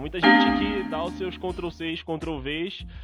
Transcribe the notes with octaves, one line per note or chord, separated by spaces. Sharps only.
A3 B3 C4 D4 G4 F5